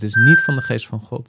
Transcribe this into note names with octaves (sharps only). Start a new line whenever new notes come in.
G6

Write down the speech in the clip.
Dit is niet van de Geest van God.